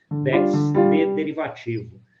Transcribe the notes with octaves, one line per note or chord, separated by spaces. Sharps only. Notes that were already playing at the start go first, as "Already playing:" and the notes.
D3
G3 D4 F4
D3
G3 D4 F4
G3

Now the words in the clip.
DEX de derivativo.